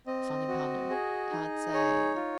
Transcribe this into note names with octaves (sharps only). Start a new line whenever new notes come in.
C4 D#5
F#4
G#4
D#4
G#4 C#5
F4